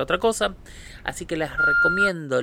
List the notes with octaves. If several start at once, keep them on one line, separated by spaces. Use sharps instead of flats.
F6